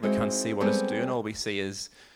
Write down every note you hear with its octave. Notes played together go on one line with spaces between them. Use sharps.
G#3 C4 D#4 E4 F#4
G3 G#3 B3 C4 A4 D5